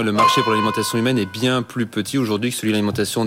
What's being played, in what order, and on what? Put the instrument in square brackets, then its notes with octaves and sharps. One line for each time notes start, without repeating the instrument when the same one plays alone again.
[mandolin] B4 C6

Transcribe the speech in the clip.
et le marché pour l'alimentation humaine est bien plus petit aujourd'hui que celui de l'alimentation